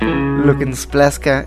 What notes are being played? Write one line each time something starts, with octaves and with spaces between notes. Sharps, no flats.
A2
E3
C#3